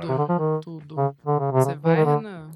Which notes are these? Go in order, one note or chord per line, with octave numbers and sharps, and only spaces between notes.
C3
D3
F3
D#3
C#3
D3
C#3
C3
C#3
E3
D#3
D3